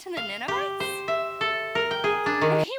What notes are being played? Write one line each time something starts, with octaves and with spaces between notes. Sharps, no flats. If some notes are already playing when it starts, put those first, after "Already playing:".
F5
G4
C5
E5
A4
A#4
G5
G#4
D4
D#3